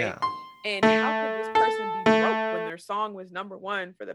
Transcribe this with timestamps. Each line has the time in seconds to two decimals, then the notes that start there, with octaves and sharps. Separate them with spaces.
0.22 C6
0.83 A3
1.55 A4
2.06 A3